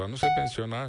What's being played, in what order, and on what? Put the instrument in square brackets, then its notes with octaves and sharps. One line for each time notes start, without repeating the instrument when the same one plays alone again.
[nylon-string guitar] F#5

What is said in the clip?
a nu se pensiona